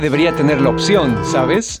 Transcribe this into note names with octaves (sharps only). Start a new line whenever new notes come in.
E3 A4
A#4
E2
C5
E2
C3 G4
G4
C3
E4
E2
D4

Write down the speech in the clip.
debería tener la opción, ¿sabes?